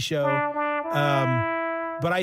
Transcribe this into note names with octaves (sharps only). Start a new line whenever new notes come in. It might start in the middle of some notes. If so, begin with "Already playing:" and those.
D4
D4
E4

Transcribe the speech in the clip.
show. Um, but I